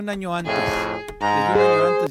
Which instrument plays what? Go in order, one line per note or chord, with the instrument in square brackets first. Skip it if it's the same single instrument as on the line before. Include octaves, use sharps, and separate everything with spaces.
[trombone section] F2 A2 [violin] G#4
[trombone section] G#2 [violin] A#5
[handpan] G#4 [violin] C5